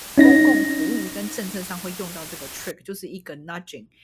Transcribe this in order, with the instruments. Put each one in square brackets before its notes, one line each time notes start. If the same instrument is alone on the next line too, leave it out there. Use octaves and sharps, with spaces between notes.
[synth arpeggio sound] C#4 D#4 A#6